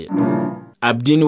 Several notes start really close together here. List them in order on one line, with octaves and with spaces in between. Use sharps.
G2 F3 E3 A#2 C#3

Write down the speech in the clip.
jedha. Abdiin